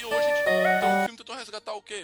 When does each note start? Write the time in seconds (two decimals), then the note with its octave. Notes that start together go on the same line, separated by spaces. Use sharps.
0.11 D4 D5
0.29 D5
0.46 F#3 D#5
0.60 D#5
0.65 F#5
0.82 G3 F#5